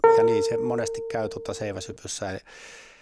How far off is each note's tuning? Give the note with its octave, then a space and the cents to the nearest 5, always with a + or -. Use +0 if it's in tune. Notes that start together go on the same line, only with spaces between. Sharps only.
A#4 -40